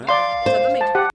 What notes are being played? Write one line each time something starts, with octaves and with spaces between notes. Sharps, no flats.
D5 F5 C6
C5
A5
G4 F#5